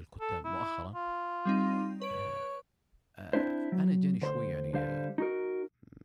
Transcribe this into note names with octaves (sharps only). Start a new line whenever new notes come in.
A4
E4
F4
G3 C4 D#4
B4 C#5 D7
C4 D4 E4 C5
F#3
D2 C5 C6
D3 G3 C5 F5
D#4 F#4 A#4